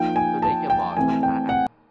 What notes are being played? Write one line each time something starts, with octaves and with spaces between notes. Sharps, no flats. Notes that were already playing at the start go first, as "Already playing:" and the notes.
Already playing: F3 A#3 D#4 G5
G#5
A5
G5
E3 A3 C4 G#5
G5
F#5